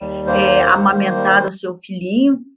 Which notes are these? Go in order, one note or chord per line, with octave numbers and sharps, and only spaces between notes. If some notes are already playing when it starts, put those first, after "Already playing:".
Already playing: D#2 G3
A#3 C5
D#3
G3